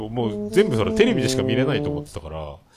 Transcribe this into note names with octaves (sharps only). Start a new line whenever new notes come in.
G#3
A3
A3
C3
D3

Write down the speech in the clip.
もう全部それテレビでしか見れないと思ってたから。